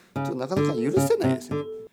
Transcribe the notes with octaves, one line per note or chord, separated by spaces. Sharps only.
C#3
D3
C#3
C3
D3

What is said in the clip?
ちょっとなかなか許せないですよね。